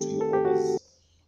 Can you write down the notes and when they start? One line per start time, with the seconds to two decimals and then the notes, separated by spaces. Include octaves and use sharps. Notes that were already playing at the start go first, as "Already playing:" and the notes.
Already playing: D#3 A3 C4 D#4 G4 A4
0.21 A4
0.33 G4
0.45 F#4